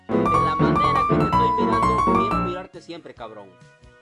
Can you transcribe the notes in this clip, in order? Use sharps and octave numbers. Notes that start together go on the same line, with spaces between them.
A2 F3 G#3 B3
D6
F1 C#6
D#2 D3 F3 A3
D6
F1 C#6
D6
D#2 D3 F3 A3
E6
B1 B5
A2 F#3 A#3
C#6
B1 C6
C#6
A2 F#3 A#3
D6
A#1 E6